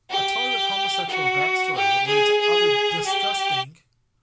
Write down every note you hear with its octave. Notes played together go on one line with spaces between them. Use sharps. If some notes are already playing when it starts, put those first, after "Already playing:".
G4
F#4
G4
G#4
G#4
G4